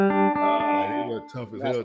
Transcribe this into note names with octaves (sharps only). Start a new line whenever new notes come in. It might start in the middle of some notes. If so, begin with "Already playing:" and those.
Already playing: G3
D4
D4
D4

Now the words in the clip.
Uh, like they were tough as hell.